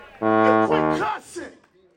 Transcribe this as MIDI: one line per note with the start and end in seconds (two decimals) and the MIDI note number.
0.22 0.67 45
0.68 0.93 39